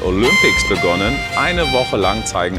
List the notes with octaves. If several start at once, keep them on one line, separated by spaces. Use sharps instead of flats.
C6
F5
F5
G5
G5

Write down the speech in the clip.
Olympics begonnen. Eine Woche lang zeigen